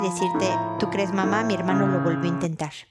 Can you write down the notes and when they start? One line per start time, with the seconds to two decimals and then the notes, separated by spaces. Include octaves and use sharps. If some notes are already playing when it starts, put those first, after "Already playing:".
Already playing: F3 B5
0.19 A#5
0.34 A2
0.49 A#5
0.78 F3
1.23 A2
1.68 C#3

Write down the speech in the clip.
decirte, tú crees mamá, mi hermano lo volvió a intentar.